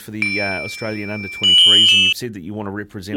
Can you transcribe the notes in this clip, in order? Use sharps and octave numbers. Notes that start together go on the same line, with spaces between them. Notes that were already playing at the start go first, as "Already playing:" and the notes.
D7
F#7
G7
F#7
E7